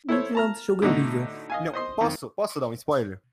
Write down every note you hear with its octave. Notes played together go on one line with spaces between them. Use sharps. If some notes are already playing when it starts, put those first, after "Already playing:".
E4 A4 C5 C#5
A5 A#5 F6
A2 D3 D4 D#4 F#4
D#5 F5 G#5
C5 D#5 C6
F2 D#3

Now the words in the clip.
E o vilão desse jogo é horrível. Não, posso, posso dar um spoiler?